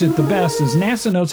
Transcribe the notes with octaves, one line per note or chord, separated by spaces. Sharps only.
E4
F4
D#4
G#4
A#4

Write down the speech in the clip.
it the best is NASA knows